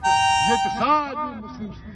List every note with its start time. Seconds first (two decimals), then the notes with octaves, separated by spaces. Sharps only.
0.04 G5 A#5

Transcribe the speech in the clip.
یہ سارے مسلم